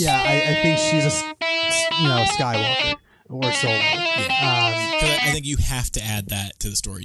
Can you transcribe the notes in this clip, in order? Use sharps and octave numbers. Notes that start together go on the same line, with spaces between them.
G4
D#4
E4
E4
F4
G4
G#4
C#4
C4
D4
D4
C#4
C#4
D#4
F4
E4
C4
C4
F4
E4
D#4
E4
B3